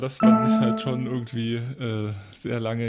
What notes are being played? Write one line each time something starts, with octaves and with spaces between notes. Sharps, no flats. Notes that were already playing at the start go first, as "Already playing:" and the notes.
A3 E6